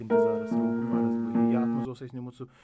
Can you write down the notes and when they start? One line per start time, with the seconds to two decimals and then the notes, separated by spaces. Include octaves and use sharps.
0.10 A3 A#4
0.51 A#2
0.93 A#2
1.35 A#2